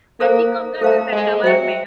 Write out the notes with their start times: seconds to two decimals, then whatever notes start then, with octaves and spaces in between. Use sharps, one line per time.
0.20 A#3 A4 C5 F5 A#5
0.81 A3 A4 C5 F5 A#5
1.12 G#3
1.43 F#3 C5 E5 G5